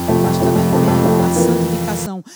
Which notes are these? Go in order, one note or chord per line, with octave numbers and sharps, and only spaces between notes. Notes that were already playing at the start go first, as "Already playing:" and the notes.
Already playing: F2
C3 F3 A3
F2
C3 F3 A3
F2
C3 F3 A3
F2
C3 F3 A3
F2
E3 A#3 F4